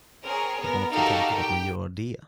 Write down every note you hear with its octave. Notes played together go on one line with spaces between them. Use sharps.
C4 G#4 A#4 C#5
B3 A#4
D#4 F#4 G4 A4 A#4 F5
G4 G5